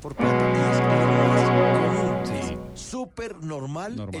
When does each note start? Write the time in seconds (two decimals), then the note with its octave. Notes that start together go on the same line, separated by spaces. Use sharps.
0.19 B2 F#3 G#3 C#4